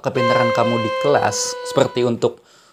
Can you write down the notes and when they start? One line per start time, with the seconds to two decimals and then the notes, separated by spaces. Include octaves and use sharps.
0.17 C5
0.63 C5
1.08 B4